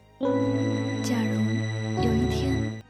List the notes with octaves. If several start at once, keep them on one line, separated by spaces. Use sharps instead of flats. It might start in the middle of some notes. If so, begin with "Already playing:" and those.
A2 C4 C#4 B4 B6
D#2 C#3 F#4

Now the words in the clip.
假如。有一天，